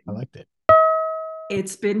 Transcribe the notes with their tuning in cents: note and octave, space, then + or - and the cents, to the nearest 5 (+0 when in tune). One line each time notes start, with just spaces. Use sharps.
D#5 +45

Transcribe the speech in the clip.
I liked it. It's been